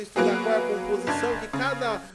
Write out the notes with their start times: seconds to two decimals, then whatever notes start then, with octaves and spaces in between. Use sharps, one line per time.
0.16 F#3 A#3 B3 F#4 G#4
1.07 F#1 D4 G#6
1.53 C#3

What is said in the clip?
a estudar qual é a composição, que cada,